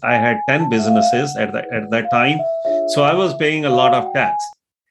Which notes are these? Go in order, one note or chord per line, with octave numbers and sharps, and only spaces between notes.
G#5
G#5
F4 A#4 C#5 A5
F#5
E5
F5
E5
F5
F#5
E4 G#4 B4 D5
F5
F#5
E5
D4 F4 G#4 C#5 E5
F#4 B4 D5 F5
F5
F#5
G5
G#5